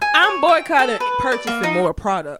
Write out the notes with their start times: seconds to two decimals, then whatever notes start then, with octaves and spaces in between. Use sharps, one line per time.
0.02 G#5
0.23 C#5
0.49 G5
0.79 A4
1.00 B4
1.32 D5
1.47 A#3
1.63 D#4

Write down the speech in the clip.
I'm boycotting purchasing more product.